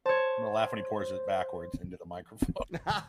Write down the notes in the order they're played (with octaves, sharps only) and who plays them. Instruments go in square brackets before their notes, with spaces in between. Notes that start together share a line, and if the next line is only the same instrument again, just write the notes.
[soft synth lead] C5 [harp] C#5 A5